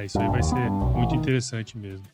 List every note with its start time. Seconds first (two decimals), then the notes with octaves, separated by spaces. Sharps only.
0.15 G2
0.28 G1
0.39 D#2
0.52 B3
0.65 G2
0.81 B1
0.94 A1
1.11 D#3